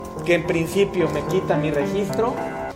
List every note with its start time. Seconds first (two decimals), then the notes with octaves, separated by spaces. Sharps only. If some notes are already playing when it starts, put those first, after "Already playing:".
Already playing: F1
0.16 D#3
0.44 F2
0.71 F1
0.99 F1
1.27 D#3
1.54 D4
1.81 G3
2.09 C3
2.37 C2